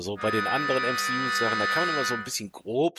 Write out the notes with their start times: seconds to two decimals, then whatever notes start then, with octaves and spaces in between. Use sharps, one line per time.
0.19 G3 A#3 B4 D5 F#5 D#6